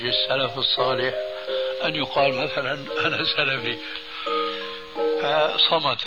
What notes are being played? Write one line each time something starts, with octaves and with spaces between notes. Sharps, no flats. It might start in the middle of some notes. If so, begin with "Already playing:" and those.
G4 C5 D#5
F5
G4 C5 F5
D#5
G4 C5
G5
G4 C5 C#6
C6
D#4 A#4 C#5 C6
C#6
D#4 A#4 C#5
D#4 A#4 C#5 D#6
C6
D#4 A#4 C#5 G#5
G5
F5
G5